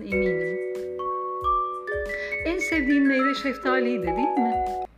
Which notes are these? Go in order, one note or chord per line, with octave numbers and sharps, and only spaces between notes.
F#4 B4 D5 C#7
B6
B6
C#6
D6
G#4 D5 A6
B6
C#7
C#7
B6
A6
G#6
E6
F#4 B4 D5
G#5
A5
G#5
F#5
F#5